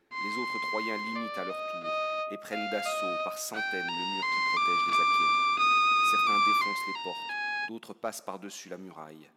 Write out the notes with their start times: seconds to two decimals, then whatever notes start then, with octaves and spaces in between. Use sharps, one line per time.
0.13 C6
1.16 D5
1.50 D#5
1.84 D#5
2.52 F5
2.86 D#5
3.55 G5
3.88 A#5
4.22 C6
4.57 D6
4.91 D6
5.59 D#6
6.27 D6
6.61 C6
6.95 A#5
7.29 G#5